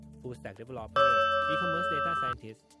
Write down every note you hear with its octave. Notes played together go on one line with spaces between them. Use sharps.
C#5 D6 E6 G6